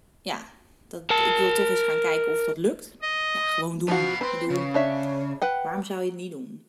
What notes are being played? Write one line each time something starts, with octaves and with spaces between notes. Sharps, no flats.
A#4 A5
D#5
F3 B3 F#4 F5
C4 B4 C6
C#3
D4 C#5 E5
B4 F#5 G5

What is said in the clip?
ja, dat, ik wil toch eens gaan kijken of dat lukt ja, gewoon doen. Ik bedoel, waarom zou je het niet doen?